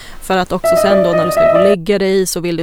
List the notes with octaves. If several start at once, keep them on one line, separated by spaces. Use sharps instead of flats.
E5
D#5
D5
D#5
E5
D#5
D5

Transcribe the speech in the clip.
För att också sen då när du ska gå och lägga dig så vill du